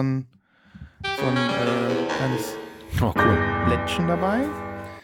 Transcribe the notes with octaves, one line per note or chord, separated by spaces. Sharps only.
G4
C#3
C#4
G3
C3
E2
D#2
A2
G1 E2 D6 G6 A#6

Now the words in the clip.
ein, so ein äh, kleines oh, cool. Mhm. Blättchen mhm. dabei.